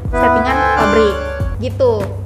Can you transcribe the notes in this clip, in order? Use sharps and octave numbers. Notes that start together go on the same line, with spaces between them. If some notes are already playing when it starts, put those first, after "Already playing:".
B3 E4 B4
A4 C5 G5 G#5
D4 C6 D6 F6 F#6
C#5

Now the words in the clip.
settingan pabrik. Gitu.